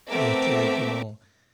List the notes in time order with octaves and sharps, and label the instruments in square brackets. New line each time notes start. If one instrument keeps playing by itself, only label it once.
[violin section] A3 B3 C4 A#4 E5 D6